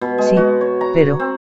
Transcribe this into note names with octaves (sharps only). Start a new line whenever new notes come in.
B2
G#3
F#4
C#5
A#5
C4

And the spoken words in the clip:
sí, pero,